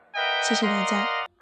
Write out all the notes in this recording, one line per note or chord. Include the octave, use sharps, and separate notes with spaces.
A#4 B4 D#5 E5 F#5 G5
A#4 D5 D#5 F5 F#5 C6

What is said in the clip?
谢谢大家，